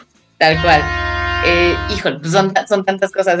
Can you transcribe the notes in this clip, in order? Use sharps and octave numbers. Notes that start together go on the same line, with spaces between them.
C2 F2 D#4 F4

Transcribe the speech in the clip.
Tal cual. Eh, híjole, pues son, son tantas cosas.